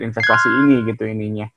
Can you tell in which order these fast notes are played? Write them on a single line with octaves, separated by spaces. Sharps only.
C7 G#6 F#6 C6 F6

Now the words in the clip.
investasi ini gitu ininya.